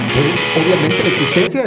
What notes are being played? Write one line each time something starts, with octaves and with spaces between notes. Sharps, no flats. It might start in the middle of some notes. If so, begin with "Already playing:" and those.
Already playing: A#2 G#3 B3
F4 G#4
G#4 B4
F#4 A#4
F#4 A#4
G#4 B4
A#4 C#5